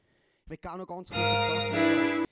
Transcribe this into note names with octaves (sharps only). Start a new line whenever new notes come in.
G#2 A#4 F5 D#6 F6
D4 E4 G#4 B4 E5